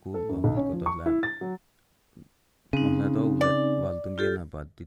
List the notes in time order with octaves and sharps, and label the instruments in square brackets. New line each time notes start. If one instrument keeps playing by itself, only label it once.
[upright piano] A4
F#2
B1
C#4
F3
C#6
E4
A6
F#3
[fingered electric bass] C#3 [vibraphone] C4 D#4
[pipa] D5
[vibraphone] F4 G4 A4